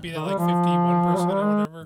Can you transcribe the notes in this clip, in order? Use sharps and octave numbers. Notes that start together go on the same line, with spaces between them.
D#3
G3
F3
G3
F3
G3
G#3